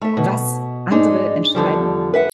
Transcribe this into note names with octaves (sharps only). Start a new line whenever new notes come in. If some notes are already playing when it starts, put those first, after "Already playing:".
A3 E5
B2
G#2 G#3 D4 D#4
E2 D3 F3 G3
B4 E5 F#5